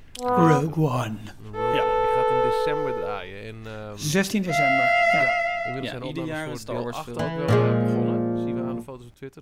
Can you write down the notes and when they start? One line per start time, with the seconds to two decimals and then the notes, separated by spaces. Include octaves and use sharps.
0.19 B3
1.56 A4 B4
4.51 E5 F5
7.19 E3
7.48 A#2 F3 G#3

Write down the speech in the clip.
Rogue One. Rogue Ja. One. Die gaat in december draaien. En, ehm, 16 december. Ja. ja. inmiddels Ja, zijn ieder jaar voor een Star Wars 8 film. ook wel eh, begonnen. Zien we aan de foto's op Twitter.